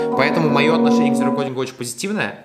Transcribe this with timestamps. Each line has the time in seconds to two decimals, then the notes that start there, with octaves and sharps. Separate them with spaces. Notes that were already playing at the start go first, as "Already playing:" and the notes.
Already playing: D#3 A#3 C#4 F#4 A#4
0.12 B3
0.30 C#3
0.49 A#2 B4
0.67 A#3
0.85 B3
1.02 C#3
1.20 B3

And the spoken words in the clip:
Поэтому мое отношение к зерокодингу очень позитивное.